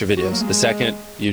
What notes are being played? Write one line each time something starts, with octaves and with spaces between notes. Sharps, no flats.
F#4
F#3
A#3
G#3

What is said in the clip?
your videos. The second you